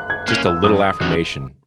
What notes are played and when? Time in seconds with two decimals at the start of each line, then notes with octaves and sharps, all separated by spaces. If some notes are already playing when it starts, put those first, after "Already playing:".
Already playing: F#6
0.10 G#6
0.28 A#3 C#4 F#6
0.46 E6
0.64 F#2 D#6
1.00 D#3 F#3 C#4 F#4